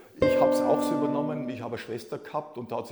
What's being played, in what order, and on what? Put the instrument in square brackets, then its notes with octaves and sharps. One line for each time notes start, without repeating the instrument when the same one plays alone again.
[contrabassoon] B2 [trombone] D4 [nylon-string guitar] C5